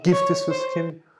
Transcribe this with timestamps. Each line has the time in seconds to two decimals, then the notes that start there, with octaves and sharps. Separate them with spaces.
0.12 C#5
0.50 C5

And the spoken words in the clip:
Gift ist fürs Kind.